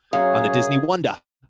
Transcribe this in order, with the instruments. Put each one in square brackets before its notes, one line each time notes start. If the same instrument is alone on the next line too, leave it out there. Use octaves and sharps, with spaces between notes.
[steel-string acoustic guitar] F#2 [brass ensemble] F#3 C#4 [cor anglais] G#4 [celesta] F5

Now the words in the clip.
on the Disney Wonder.